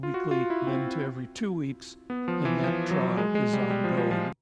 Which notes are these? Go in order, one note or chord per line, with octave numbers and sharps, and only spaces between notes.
F4
F#4
F4
E4
C4
B3
F3
E3
F3
F#3
G#3
G#3
G3
G3
F3
F3
F3